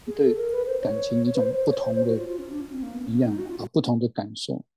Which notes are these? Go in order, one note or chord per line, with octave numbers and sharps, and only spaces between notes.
G#4
A4
A#4
B4
C5
C#5
B4
C5
C5
C#5
C#5
C5
C5
F#4
F4
F4
C#4
D4
C#4
C4
A#3
B3
C#4
C#4
D#4
F#4
F4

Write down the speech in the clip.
对感情一种不同的一样的啊，不同的感受。